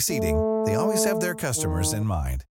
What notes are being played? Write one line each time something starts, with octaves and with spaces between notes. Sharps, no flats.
A3
D#3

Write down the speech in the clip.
seating, they always have their customers in mind.